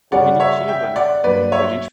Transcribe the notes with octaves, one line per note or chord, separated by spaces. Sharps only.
C#3 G3 C#4 F#4 D5 F#5
C#5 E5
E5 G5
D5 F#5
G2 F#3 A#3 B4 D5
C#5 E5